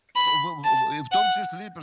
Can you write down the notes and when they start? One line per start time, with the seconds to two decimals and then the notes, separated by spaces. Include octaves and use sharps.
0.16 B5
0.64 A5
1.12 F#5